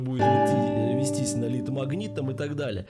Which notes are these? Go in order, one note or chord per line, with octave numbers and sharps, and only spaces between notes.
A2 G3 D4 G#5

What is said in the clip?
будет вести, э, вестись на литомагнит там и так далее.